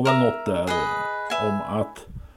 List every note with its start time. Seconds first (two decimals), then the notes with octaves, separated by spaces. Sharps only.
0.05 A#4 E5 A#5
0.67 G#4 B4 D#5
1.30 B4 E5 G#5